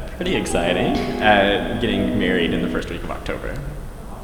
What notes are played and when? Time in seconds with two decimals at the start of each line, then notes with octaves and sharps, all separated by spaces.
0.19 B2 E4 E5
0.34 B3 G#4 G#5
0.49 B2 G4 G5
0.64 B2 F#4 F#5
0.79 G#3 F4 F5
0.95 G#3
1.09 G#3
1.25 G#3
1.39 B2
1.54 B2
1.69 B3
1.84 B3
1.92 E5
1.98 B2 D#4 D#5
2.14 G#3
2.29 G#3
2.43 B2
2.58 A3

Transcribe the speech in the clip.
pretty exciting. Uh, getting married in the first week of October.